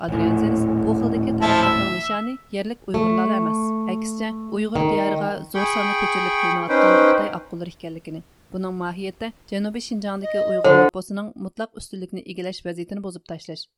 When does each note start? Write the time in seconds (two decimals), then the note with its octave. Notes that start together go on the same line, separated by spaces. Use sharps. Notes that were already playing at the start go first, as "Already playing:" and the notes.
0.08 D#1 A2
1.41 F3 E4 A5
1.62 E5
2.94 A3
4.76 D#3
5.55 G#4 G5 B5 C#6
6.69 C#4 D#4 B4 C5 G5
10.23 D#5
10.64 D3 F4 C5